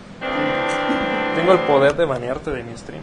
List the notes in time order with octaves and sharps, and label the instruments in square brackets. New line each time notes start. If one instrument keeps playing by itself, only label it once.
[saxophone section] D2 A2 E3 C4 D4